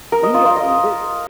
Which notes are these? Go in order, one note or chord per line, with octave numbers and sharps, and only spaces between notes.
A#4
D#5
F4
F4
D#5